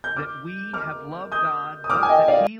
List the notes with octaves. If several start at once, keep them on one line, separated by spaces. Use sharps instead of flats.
G6
D6 F6
D6 F6
D#6 G6
D#6
D6 F6
G#5
D#5 G5
D5 F5